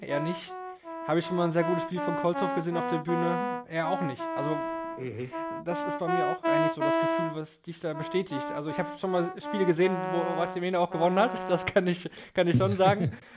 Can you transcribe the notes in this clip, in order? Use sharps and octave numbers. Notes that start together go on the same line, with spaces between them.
E4
F#4
E4
E4
E4
D4
C#4
B3
B3
C#4
E4
E4
D4
F#4
E4
E4
E4
D4
D4
F#4
D4
F#3
F#3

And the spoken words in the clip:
er nicht. Habe ich schon mal ein sehr gutes Spiel von Kolzow gesehen auf der Bühne, er auch nicht. Also Das ist bei mir auch eigentlich so das Gefühl, was dich da bestätigt. Also ich habe schon mal Spiele gesehen, wo Vatimene auch gewonnen hat. Das kann ich, kann ich schon sagen.